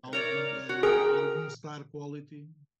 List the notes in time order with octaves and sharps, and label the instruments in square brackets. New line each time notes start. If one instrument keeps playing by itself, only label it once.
[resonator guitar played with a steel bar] A#4 C#5 D5
F#4
[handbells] G#4 [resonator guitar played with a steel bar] A#4 G5